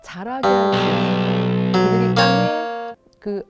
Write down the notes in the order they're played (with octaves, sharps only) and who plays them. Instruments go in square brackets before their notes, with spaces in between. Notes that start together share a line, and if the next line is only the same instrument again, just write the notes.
[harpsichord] G2
[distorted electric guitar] B1
[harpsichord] F#3
A#3 C#5